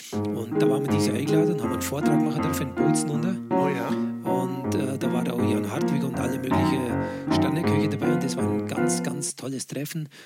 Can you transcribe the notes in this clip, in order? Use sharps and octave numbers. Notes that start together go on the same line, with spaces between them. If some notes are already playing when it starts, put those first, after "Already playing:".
G#2
D#3 G#3
G#2
D#3 G#3
F2
D#3 A#3 F4
F2
D#3 A#3 F4
A#2
F#3 C#4
A#2
F#3 C#4
G#2
F3 A#3
G#2
F3 A#3
F#1
F#2 D#3
F#1
F#2 D#3
G#2
F3 B3 F4
G#2
F3 B3 F4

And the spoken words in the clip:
und da waren wir dieses Jahr eingeladen und haben einen Vortrag machen dürfen in Bozen unter. Oh ja. Und äh, da war auch Jan Hartwig und alle möglichen Sterneköche dabei und das war ein ganz, ganz tolles Treffen.